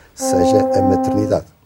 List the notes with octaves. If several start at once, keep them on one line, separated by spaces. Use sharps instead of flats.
C4
C4